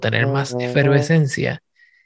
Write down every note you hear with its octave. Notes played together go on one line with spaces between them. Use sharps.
C#3
B2
D3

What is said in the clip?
tener más efervescencia,